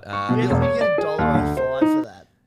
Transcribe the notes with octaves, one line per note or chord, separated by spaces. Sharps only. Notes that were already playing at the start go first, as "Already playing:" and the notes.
C#6
B2
E1
C#5
D5
G#4
D#2
D2
C5
D#4